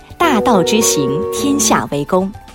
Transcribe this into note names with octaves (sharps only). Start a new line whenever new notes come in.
B2
A#4
C#5
A2